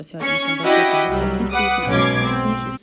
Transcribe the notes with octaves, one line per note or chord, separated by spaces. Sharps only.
C#4 C#6 C#7
D4 E4 F#4 G4 D#5
C2 F#3 G3
B4 F#5 D6 D#6
B1 G#2 B2 C#4 D6 G#6
C4